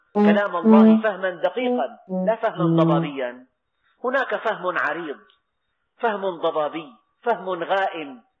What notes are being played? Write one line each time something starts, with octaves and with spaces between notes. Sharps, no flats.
G#3
A3
B3
F#3
E3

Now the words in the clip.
كلام الله فهما دقيقا. لا فهما ضبابيا. هناك فهم عريض فهم ضبابي فهم غائم